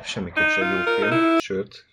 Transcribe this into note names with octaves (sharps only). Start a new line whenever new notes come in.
D#4
F4
A#4
D#4
E4